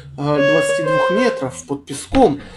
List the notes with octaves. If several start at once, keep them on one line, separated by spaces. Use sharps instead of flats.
C#5
C5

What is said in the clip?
22 а, метров под песком.